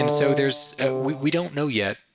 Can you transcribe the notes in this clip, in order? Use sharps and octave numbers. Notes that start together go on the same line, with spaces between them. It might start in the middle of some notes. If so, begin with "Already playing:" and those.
Already playing: D3
C3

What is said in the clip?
And so there's, uh, we, we don't know yet